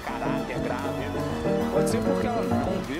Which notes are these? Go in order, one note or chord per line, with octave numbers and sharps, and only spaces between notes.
C2
C3 D#3 A3
C2
C3 D#3 A3
F#1
F#2 D3
F#1
F#2 D3
D#2
D#3 G3 A#3
D#2
D#3 G3 A#3
A2
F#3 A#3
A2
F#3 A#3
A#1
A2 F#3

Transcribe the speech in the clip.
caráter grave, pode ser porque ela não vê